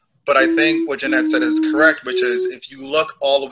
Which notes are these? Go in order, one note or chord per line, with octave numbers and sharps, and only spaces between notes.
E4
D#4
F#4